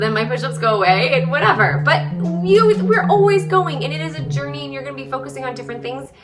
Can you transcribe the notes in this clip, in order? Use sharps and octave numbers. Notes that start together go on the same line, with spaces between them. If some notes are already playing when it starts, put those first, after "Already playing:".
Already playing: D#3
E3
E3
C#3
C#3
D3
F3
F#3
F3
F#3
F3
D#3
C#3
D3
C#3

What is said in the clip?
then my push-ups go away and whatever. But you we're always going and it is a journey and you're going to be focusing on different things